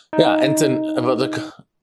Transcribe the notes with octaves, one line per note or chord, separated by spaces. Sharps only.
D#4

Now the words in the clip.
Ja, en ten, wat ik